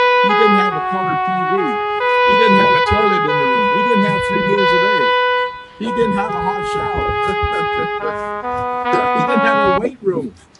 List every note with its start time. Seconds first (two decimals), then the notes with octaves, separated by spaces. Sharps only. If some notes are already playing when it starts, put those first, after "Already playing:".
Already playing: B4
0.29 G#4
0.71 F#4
1.58 G#4
2.01 B4
2.86 G#4
3.29 B4
4.57 B4
5.00 B4
5.86 B4
6.28 G#4
8.00 G#3
8.43 B3
8.85 B3
9.28 C#4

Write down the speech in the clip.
He didn't have a color TV. He didn't have a toilet in the room. He didn't have three meals a day. He didn't have a hot shower. he didn't have a weight room.